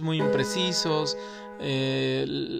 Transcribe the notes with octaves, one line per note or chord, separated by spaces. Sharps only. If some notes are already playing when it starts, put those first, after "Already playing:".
G#3 B4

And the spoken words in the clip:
muy imprecisos, eh,